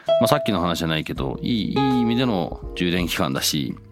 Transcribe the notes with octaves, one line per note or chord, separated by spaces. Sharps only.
E5
G#4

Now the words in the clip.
まあ、さっきの話じゃないけどいいいい意味での充電期間だし